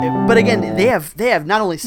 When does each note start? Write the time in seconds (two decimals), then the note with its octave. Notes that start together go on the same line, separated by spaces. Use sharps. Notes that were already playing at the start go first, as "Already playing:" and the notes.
Already playing: C3 F#5 A5
0.15 G3
0.37 A2
0.61 A2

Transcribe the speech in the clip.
it, but again, they have they have not only mm-hmm.